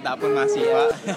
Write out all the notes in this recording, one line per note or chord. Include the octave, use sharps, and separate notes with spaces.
G#4
A#4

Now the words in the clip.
kita pun masih Iya. pak